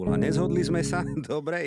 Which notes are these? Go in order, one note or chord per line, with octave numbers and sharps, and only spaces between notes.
A#1 C#3 G#3